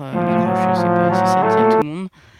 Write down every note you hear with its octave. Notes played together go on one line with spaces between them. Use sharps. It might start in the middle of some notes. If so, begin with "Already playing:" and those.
A2 F3
A#2
A2
F#3
F3
F#3
A2 A3
A#2